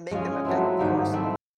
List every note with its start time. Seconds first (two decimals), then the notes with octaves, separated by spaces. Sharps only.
0.11 G#3 C#4 F4 G#4
0.45 F#3 A3 C4 E4
0.79 G#2 D#3 G3 A#3
1.13 A3 C4 E4